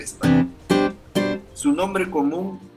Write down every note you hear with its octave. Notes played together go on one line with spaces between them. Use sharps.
E2 C3 E3 B3 D4
B2 G3 D4 G4 C5
B2 G3 D4 G4 C5